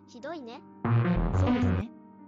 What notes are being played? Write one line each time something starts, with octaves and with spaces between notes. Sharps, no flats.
A#2
F3
E1
F#2
B3
F#2